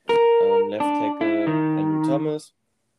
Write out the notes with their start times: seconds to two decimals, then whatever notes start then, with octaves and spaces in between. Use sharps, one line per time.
0.09 A#4
0.80 D4
1.21 E4
1.47 D#3